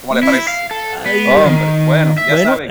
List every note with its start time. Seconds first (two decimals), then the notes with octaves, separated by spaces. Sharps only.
0.23 E4
0.48 F5
0.71 A4
1.06 B3
1.46 D#3
2.18 E5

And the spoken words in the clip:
¿Cómo le parece? Hombre, bueno, ya bueno, saben.